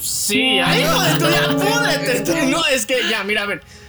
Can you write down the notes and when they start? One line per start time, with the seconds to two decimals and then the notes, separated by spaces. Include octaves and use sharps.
0.35 C4
0.66 E3
1.06 D3
1.24 D5
1.50 C#4
2.28 E4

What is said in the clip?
Sí. ¡Ay, hijo de tu ya, púdrete! No, es que ya, mira, a ver.